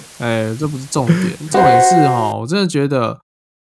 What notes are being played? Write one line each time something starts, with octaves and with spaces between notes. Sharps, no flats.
F#4 C5